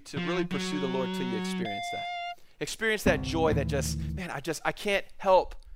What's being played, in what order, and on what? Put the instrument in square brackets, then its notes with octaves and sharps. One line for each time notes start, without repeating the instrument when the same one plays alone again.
[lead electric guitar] F3
F#3
F5
[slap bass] G1 C2 G3 C4
D2 A2 D#3 E3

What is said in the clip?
to really pursue the Lord till you experience that? Experience that joy that just, man, I just, I can't help